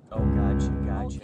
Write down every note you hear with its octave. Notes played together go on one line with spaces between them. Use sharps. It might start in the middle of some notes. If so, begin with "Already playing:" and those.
G1 C#2